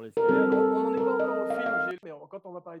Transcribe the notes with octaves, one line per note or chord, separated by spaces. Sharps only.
A#4
G3 C4 D#4 A4
A4
A#4
D#5
F5
F5